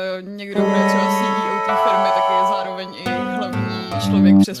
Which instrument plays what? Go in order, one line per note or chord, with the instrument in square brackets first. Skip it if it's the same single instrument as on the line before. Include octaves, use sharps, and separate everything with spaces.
[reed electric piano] G3 G#3 [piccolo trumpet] A4 [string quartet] C#5 D#5 B5
[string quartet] C#5 G5 [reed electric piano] E5 F#5 D6 [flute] B5
[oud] B3
A2
G2